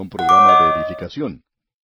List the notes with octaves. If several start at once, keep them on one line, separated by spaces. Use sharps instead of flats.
F#5
D6
C#5
D#5